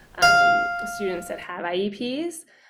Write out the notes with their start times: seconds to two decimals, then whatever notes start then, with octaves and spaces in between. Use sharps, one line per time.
0.22 F5